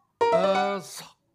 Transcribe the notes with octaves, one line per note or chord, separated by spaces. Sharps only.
A#4
E5
D5
F#5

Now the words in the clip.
uh,